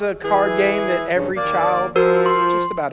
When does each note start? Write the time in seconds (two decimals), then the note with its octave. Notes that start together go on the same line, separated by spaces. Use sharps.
0.25 E3 G#4
1.16 G2 C#3
1.36 D#2 A#3 D5
1.96 F3 F#4 A#4 E6
2.26 C6